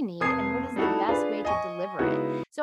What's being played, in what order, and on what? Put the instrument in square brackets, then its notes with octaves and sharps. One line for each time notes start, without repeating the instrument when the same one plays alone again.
[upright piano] F1 A#4 D#6 G#6 C7
G3 A3 D#4 E4 F#4 A4
D4 F4 G#4 B4 D5
D#5 G#5 C#6
C#3 G#3 B3 D#4 E4 F#4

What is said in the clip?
need? And what is the best way to deliver it? So